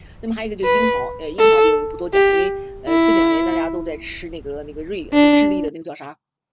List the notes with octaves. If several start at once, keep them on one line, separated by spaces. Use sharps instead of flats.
B4
A4
G4
E4
D4